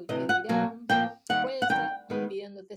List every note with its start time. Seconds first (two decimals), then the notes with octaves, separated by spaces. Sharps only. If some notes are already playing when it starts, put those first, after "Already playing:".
0.09 D2 C3 E3 D#5
0.29 F#5
0.49 B2 F#3 A#3 G#5
0.89 A#2 F3 A#3 G5
1.29 D#2 D#3 G3 F#5
1.62 F#5
1.69 F#2 D#3 G3 G5
2.10 D#3 G#3 B3